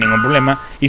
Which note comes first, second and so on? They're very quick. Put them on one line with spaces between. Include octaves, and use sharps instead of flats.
F#6 D#6 C6 F6 A5